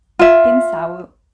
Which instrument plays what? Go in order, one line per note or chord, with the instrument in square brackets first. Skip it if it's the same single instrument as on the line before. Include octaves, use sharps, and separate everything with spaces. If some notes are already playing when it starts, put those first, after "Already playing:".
[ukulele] F4 E5